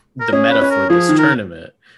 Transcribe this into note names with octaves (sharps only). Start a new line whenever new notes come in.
A#4
C#4 G#4
B4
C#4 B4
A#4
F3 G#4
D#3
A#4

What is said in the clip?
the meta for this tournament